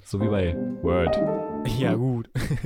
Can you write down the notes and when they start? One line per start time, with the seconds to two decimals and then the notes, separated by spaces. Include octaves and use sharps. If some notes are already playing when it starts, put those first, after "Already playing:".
0.21 C2 C5
0.53 B2 G3
0.84 D#2
1.07 D#5
1.16 D#3 G3
1.27 A4
1.49 D2
1.82 D3 F#3